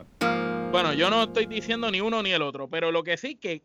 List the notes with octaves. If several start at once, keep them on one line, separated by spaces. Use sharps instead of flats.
G#2 F3 A#3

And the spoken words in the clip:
Bueno, yo no estoy diciendo ni uno ni el otro, pero lo que sí que